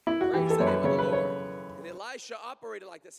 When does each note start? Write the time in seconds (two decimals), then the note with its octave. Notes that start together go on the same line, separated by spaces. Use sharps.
0.07 E4
0.21 F#4
0.34 E3 G4
0.50 A4
0.60 F#2 C#5
0.67 B4
0.84 C#3 C#5
0.99 B4
1.12 C#5